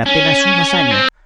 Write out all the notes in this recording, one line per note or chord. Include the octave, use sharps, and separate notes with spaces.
C#4
C4